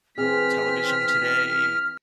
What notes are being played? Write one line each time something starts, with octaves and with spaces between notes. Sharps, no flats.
E3 C4 G#4 F6 B6